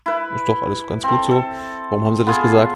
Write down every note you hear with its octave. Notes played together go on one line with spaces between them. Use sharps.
E4 B4
C4 A4
A4
B3 F4 G#4 A4